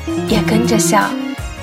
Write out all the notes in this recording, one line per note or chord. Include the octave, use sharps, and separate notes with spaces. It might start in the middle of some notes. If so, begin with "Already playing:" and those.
E4
F3 F4
E3 E4
F3 F4
E3 E4
D4
C4